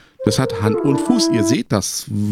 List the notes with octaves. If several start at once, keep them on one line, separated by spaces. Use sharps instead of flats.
C5
A#4
A#4
A4
F4
E4
D4
E4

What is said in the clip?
das hat Hand und Fuß. Ihr seht das.